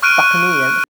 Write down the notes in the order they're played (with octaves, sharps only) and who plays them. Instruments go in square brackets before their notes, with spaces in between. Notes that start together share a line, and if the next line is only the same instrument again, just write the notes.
[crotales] C#6 F6 F#6 D7 D#7